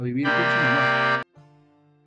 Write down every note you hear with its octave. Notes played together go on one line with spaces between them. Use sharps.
C3 A#3 G4 D5 G5 B5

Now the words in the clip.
vivir con su mamá, a